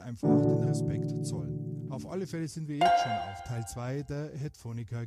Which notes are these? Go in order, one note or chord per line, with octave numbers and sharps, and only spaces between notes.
A#2 D3 E3 A3 D4 F#4
F5 G5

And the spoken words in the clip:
einfach den Respekt zollen. Auf alle Fälle sind wir jetzt schon auf Teil 2 der Headphonica